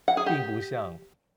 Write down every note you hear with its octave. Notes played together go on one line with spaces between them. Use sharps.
F#5
G#4
G4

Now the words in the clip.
并不像